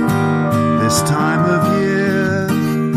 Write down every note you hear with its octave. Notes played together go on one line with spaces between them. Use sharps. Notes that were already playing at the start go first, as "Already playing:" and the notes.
Already playing: G3 B3 F4
D5
G3 D4 F4
D#5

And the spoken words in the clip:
this time of year.